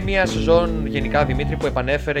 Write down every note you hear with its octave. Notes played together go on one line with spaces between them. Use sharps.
A2
C#2